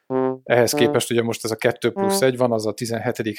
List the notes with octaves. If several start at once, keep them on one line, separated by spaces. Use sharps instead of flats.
C3
D3
G3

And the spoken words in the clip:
Ehhez képest ugye most ez a 2 plusz 1 van, az a 17.